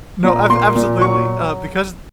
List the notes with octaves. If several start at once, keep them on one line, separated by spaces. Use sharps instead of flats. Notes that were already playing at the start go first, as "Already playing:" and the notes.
A#2 A#5
A#3 C6
A#2
F#3 C#6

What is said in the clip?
No, ab- absolutely. Uh, because